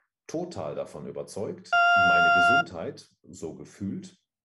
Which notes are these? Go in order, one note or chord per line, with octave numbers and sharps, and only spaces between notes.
F5